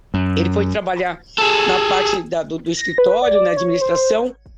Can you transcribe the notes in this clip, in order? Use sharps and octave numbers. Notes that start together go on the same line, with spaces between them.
F#2
G#4 A4
A#6
B4
D5
D5
C#5
C5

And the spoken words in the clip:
Ele foi trabalhar na parte da, do, do, escritório, na administração,